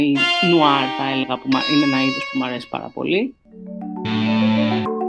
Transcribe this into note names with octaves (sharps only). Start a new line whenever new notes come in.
F4 F5
D#4 G4
C#5
A2